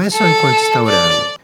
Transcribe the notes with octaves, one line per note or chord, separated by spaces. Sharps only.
A4
D5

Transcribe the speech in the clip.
é só enquanto está orando.